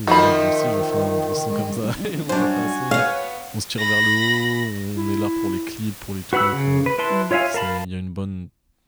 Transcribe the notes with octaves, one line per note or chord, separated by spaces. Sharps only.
D#3 F3 A3 D#4 F#4 B5
F#2 G3 D4 F#4 C5 G#5
B3 C#5 F5
B5 A#6
E4
F#4 B4 F#5 B5 E6
C#3
B4
E4 B4 A5 C6
F4 C#5 E5 F5 G#5
A#4 F5 A5 B5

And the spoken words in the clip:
Moi, je veux aussi, je veux faire un bon son comme ça. et on fait un son, on se tire vers le haut, on est là pour les clips, pour les trucs. c'est, il y a une bonne